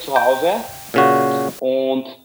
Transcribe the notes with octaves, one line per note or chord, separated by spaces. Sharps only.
G5
A#2 C#3 F#4